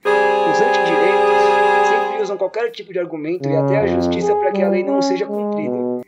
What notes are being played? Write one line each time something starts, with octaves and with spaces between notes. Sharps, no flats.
G3 C4 G#4
C#3
F2
G#4
G3
C#4
G#3
B2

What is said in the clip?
Os antidireitos sempre usam qualquer tipo de argumento e até a justiça para que a lei não seja cumprida.